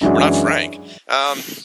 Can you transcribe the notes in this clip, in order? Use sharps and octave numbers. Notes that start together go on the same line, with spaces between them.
F#2 E3 G#3 D4 F#4